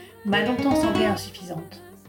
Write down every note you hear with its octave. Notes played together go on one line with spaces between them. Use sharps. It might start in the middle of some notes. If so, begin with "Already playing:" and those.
D#3
B3
C#4
D#4
E4
F#4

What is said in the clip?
m'a longtemps semblé insuffisante.